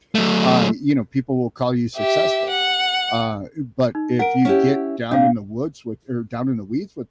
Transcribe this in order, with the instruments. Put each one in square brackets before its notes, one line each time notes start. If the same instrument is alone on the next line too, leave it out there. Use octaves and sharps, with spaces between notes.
[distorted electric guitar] F#3 A3
[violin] G4 E5
F#5
[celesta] D#4
[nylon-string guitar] A#4 [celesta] F#5 D7
[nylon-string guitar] C#4 E4 G4
[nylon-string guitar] A#2 [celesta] D4 F5